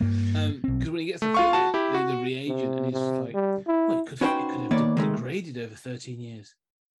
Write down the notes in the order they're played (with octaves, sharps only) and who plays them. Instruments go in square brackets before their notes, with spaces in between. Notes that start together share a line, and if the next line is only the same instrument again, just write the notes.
[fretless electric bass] G2 A#3
B1 C4
[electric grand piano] A3
F4 F5 C#6
F#4 A5
E4 G4
F#4
[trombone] C3
C3
G3
E4
[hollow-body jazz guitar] C#4 D#4 F#4 B4 C5 G5
D#3 A#3 B3 C#5 D5
D#3 G#3 A3